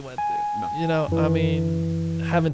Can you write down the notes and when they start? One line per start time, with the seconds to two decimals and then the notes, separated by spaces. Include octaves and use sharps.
0.18 G#5
1.08 F#2 E3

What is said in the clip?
went through. No. You know, I mean, having